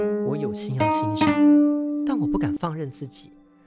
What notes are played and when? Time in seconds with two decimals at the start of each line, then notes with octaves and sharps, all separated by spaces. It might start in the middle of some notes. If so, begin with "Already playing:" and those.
Already playing: G#3
0.80 D#4
1.21 D#4
1.27 D4